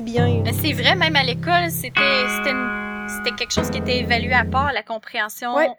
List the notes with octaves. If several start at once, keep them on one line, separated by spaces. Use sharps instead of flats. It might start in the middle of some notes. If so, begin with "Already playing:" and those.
G2 C3 E3
G#3 F#4
F2 D#3 G#3 A3 B3 C4